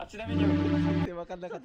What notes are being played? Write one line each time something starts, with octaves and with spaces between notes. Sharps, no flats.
F#2 E3 D4